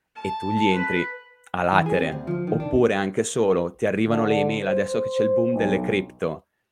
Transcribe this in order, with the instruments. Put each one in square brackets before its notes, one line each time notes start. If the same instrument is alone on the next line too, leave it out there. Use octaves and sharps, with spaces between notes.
[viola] A5
B4
[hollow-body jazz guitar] E3
G#4
C4
D2
F3
D#3
D4
[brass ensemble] D3
C5
B1